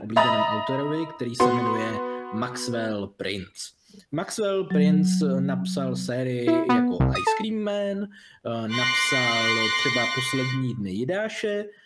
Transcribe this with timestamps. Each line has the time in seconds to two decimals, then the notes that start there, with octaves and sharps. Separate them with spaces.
0.16 D#5 E5 A#5 B5 D#6 A6
1.40 B3 F#4 C6
4.70 F#3
6.47 E4
6.69 B3
7.00 C2
7.15 D#6
7.27 A4
8.71 C6 D6 F#6 A#6 C7